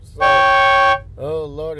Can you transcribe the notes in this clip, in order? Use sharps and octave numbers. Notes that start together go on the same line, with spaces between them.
C#5 G5 C#6